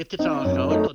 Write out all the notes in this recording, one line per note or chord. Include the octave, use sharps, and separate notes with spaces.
C4 D#4
F#2 C#4
A3 D#4